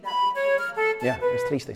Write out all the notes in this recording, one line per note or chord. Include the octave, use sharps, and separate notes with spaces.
B5
C#5
F6
A4
A5
B4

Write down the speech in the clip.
da Ya, es triste,